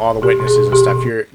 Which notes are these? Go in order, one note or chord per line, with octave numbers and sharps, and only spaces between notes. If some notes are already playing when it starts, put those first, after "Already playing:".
B2 G4
B2
G#4
B2
B2 G4
B2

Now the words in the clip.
all the witnesses and stuff. You're